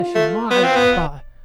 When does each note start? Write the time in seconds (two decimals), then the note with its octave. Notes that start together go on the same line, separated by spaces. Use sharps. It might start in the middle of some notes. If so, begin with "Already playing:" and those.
Already playing: F4
0.15 A3
0.51 B3
0.63 C4
0.76 B3